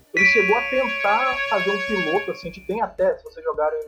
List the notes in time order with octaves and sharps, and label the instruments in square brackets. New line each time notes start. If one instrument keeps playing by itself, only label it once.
[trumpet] C#5 [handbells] B6 [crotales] D7 D#7